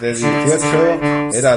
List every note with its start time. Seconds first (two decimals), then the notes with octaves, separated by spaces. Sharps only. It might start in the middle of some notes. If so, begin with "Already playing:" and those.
0.22 D3
0.61 D3
1.01 D3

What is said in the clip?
de 18 era